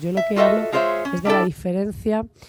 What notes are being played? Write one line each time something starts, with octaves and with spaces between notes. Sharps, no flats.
E5
F4 F#4 A4 D#5 E5
G#3 F4 G#4 C5 C#5 E5
C#4
G3 D4 E4 A4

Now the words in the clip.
Yo lo que hablo es de la diferencia